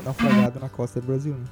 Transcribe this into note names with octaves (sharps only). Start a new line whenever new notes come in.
A#3
G#3